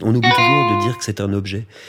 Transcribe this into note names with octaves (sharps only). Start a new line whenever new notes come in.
F#4
B4
F4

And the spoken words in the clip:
On oublie toujours de dire que c'est un objet,